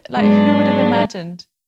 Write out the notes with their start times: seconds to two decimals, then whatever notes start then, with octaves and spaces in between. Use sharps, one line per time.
0.17 G#2 F#3 G#3 B3 D4